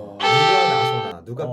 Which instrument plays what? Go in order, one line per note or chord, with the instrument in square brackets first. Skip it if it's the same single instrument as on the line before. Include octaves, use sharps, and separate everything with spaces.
[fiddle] G4 A4